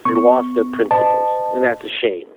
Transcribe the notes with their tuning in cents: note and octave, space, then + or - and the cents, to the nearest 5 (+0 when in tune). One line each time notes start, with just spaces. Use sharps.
B3 +30 C#6 +0
C5 -40 D#5 -30 A5 +0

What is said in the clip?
They lost their principles, and that's a shame.